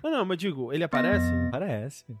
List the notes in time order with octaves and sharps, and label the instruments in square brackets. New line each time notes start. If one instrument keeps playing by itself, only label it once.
[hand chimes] B3 D#5 A#6
[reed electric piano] F2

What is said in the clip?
Não, não, mas digo, ele aparece? Parece.